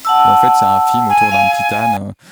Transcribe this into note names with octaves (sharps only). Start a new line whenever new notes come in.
F#5 A5 E6
G#5
F5